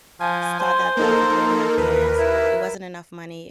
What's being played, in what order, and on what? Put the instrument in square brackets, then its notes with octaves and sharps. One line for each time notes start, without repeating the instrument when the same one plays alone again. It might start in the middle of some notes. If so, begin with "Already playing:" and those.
[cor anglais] F3 [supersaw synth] G#5
[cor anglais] C5
[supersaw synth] A#3 D#4 A4 [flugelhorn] A#4
[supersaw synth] D#2 B4
[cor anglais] E4